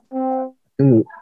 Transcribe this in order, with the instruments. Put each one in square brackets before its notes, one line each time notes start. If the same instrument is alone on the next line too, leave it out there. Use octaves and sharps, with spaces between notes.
[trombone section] C4